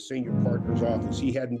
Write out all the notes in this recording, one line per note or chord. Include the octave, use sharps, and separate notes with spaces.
A2 C#3 E3 F#3 G#3
D2 G2 A#2 F3 A#3 B3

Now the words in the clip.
senior partner's office. He hadn't